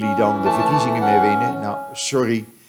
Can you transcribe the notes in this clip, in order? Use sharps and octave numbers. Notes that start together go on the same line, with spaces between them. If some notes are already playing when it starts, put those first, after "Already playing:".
Already playing: C#4
E3
A3 A5
A5
E3 A5
C#4 F#5